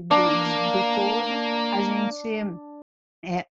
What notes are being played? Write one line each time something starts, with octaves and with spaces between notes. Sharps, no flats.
A#3 D4